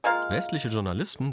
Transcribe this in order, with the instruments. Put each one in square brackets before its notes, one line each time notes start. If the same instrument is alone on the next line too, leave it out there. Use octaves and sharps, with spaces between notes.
[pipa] G#3 A#3 F4 F5